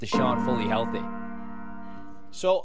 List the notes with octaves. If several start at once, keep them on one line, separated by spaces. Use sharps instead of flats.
G2 A#3 C6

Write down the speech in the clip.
Deshaun fully healthy. So